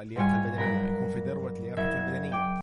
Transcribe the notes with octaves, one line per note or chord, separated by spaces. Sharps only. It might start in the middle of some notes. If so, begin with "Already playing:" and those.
G#2 G3 G#3 F4 C#5 G#5
F#1 G2 A#4 A#5 B5 F#6
F#1 E5 G#6
G5 D6